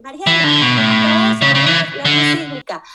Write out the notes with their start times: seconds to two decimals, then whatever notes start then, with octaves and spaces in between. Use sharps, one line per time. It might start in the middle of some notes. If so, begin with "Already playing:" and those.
0.27 E3
0.44 D3
0.61 B2
0.78 A2
1.42 C#3
1.55 C#3
1.66 E3
2.05 D3